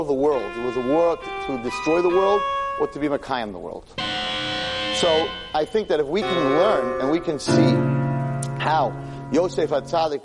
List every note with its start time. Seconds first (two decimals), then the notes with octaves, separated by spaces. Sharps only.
0.31 F4
1.20 G4
1.66 B5 D#6
2.09 C#5
3.99 C5 F#5
6.22 C3 F#4
7.46 A#2 C#3 F3 D4 E4